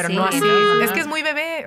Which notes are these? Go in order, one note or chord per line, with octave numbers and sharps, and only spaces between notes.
G3
G4
C#4
G#4